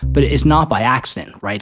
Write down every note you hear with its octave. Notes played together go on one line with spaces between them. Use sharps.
C2